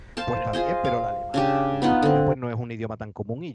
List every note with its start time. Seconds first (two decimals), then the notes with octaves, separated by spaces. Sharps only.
0.17 C5 F5 A5
0.53 F4 G#4 C5 D#5
0.85 F5
1.34 C#3 D4 G4
1.82 B3 D#4 F4 F#5
2.02 D3 C4